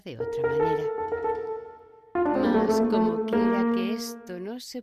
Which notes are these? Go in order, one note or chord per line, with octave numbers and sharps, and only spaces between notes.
A#4
A#4
A4
A4
A#4
A4
F4
D4
C4
A#3
A3
A3
A#3
A3
A#3